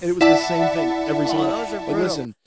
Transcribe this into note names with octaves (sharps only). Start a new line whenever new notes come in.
E4 D5 E5 F#5 A5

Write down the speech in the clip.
and it was the same thing every Oh, single night. those are like listen